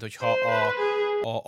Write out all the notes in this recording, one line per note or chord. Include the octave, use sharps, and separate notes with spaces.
C5
B4
G#4